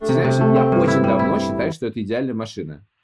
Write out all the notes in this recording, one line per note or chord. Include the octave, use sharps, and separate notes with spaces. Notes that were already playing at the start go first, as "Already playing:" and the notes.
Already playing: A3 D4 G4
C3
C3
A3
C4
G2
E4
G3
E4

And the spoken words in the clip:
Ты знаешь, я очень давно считаю, что это идеальная машина